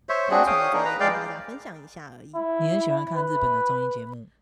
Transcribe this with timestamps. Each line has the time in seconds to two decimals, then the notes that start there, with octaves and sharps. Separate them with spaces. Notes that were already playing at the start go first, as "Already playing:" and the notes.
0.09 C5 C#5 E5
0.31 C4 D4 F#4 G#4
0.47 C#5 F5 G5 D#6
0.73 A#3 D4 D#4 G#4
0.85 B4 A#5
1.00 G#3 D5 F5 G5
2.36 E4
3.16 B4